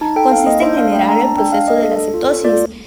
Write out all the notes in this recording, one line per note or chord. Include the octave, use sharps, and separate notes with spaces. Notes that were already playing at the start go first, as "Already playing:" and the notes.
D#4 A5
A4 G5
D#4 F5
A#3 D#5
D4 C5
D4 F5
A3 G5
D4 A#5
D4 A5
D4 G5
D4 F5
D4 D#5
A4
A4
F4
A4
F4 D5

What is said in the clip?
consiste en generar el proceso de la cetosis